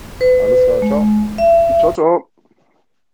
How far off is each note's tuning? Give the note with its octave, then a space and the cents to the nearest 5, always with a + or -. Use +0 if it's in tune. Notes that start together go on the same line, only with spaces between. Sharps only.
B4 +40
G#3 +30
E5 +35